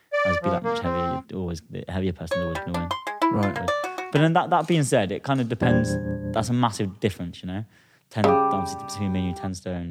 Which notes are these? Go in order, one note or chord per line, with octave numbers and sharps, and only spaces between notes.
D5
F3
A#3
C4
C#5
G3
D4
C6
G#3
E4
F4
A#3
D5
F#4
F#4
G3
E2 A#2 G3 D4 C5 G#6
C#3 G3 G4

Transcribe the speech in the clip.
as be that much heavier, you're always the heavier person's always going to win. right, But then that that being said, it kind of depends. That's a massive difference, you know. Ten obviously between me and you, ten stone.